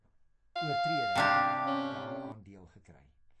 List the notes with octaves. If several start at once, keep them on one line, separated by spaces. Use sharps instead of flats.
F5
C3 D4 G4
C#4